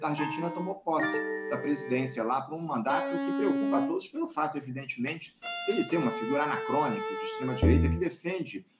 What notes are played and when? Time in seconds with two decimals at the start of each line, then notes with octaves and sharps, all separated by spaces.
0.18 D#4 G#5 A5 C6
1.00 G3 D#4 F5 D6 A6 A#6
1.14 A4
2.90 C#4
5.43 F5
5.92 A4
7.62 E2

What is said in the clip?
da Argentina tomou posse da presidência lá para um mandato que preocupa a todos pelo fato, evidentemente, de ser uma figura anacrônica de extrema-direita que defende